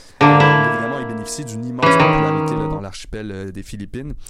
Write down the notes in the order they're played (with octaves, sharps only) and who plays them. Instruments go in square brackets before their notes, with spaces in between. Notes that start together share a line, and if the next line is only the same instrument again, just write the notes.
[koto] D3 A#3
E4
E3 C#4
D#3